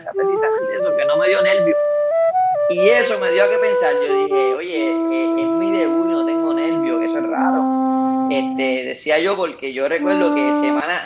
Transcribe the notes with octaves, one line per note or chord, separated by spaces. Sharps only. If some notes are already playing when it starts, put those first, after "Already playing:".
G4
A4
C5
D5
E5
F#5
D5
D5
C5
B4
G4
G4
E4
C4
D4